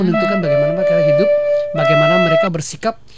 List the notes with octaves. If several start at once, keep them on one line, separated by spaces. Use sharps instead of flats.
E5
D5
D5
E5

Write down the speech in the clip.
menentukan bagaimana mereka hidup, bagaimana mereka bersikap,